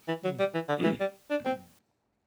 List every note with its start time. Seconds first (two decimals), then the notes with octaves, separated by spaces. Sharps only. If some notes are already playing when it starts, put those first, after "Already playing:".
0.08 E3
0.24 F#3
0.39 G3
0.54 E3
0.69 D3
0.84 E3
1.00 G3
1.31 D4
1.45 C4